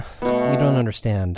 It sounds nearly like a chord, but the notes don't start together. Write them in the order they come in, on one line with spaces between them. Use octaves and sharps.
B3 B2 A3